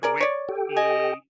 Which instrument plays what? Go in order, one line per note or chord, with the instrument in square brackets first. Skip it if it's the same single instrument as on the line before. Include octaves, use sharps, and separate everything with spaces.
[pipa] G#4 A#4 D5
C#5 D5
[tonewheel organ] G4 A4 G5
[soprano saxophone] D#5 [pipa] G#5